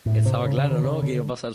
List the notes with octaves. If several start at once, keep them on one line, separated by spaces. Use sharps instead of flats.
A2
C3
C#3
C#3
D#3
C#3
D3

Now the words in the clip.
Estaba claro, ¿no? Que iba a pasar